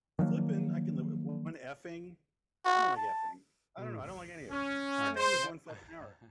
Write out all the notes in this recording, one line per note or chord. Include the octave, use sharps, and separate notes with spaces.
D#3 F3 F#3 A#3
F#4
A5
C#4
C5